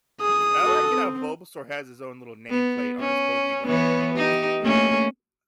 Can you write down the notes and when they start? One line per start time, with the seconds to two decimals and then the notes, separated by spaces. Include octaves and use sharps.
0.21 G#4 D#6
0.61 F#4 A4
0.94 C4
2.50 B3
3.00 C#4
3.66 E3 B3 C#5
4.14 D#4 G4
4.60 A3 A#3 C#4